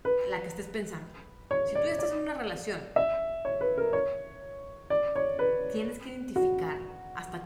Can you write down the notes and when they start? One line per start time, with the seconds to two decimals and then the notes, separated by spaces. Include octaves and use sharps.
0.05 B4
1.51 C#5
1.75 D5
1.99 D5
2.96 E5
3.45 C#5
3.61 B4
3.78 A#4
3.93 C#5
4.90 D5
5.16 C#5
5.39 B4
6.36 F#4